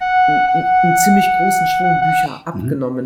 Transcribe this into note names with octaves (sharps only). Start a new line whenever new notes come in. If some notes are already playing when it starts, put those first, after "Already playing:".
Already playing: F#5
F#5
F#5
F#5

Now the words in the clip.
einen, ziemlich großen Schwung Bücher abgenommen.